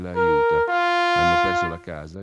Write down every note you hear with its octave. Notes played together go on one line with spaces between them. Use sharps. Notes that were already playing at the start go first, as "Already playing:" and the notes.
A#4
F4